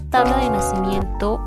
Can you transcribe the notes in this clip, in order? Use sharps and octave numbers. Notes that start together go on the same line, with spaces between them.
B2 B3 C#4 F5